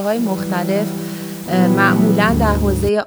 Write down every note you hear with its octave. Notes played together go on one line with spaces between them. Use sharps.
E3 F#3 G3
A#2 E3 F#3 G3 B3
D2 G#2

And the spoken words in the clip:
های مختلف معمولا در حوزه